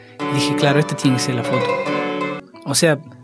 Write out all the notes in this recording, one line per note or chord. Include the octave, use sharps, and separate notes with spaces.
D3 F#3
G2 D5
D3 F#3
G2 C#5
C5
B4
C5
D3 F#3 D5
C5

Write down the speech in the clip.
Y dije, claro, esta tiene que ser la foto. O sea,